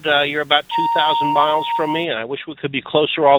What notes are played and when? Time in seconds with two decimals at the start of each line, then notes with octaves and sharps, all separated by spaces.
0.71 A#5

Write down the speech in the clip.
Uh, you're about 2,000 miles from me, and I wish we could be closer all